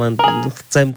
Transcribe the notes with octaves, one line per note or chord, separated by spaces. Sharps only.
G#4 A#4 G#5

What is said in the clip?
len chcem